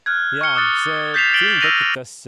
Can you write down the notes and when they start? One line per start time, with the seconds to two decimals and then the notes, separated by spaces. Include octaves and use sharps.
0.06 F6 F#6 G#6
0.41 C#6 F6 C#7 G7
0.55 D6 D#6 F#6 A6 C#7
1.14 G6 A6 B6 C7 E7 F7
1.34 A6 D7 F#7 G7
1.61 E6 F6 A#6 D#7 F7